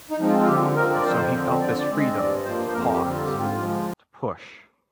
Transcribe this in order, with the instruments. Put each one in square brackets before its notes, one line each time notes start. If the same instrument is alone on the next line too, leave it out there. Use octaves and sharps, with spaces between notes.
[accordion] D#4
F3 G#3 C4
F4
F4
D3 G4
F3 C4 A#4
D5
F2 C5
D3 F3 C4
D3 D5
D5
G#3 C4
D#5
G2 D5
F3 A#3 C5
C5
F2 A#4
G4
D3 G3 C4
F4
G#2 G4
F4
F3 G#3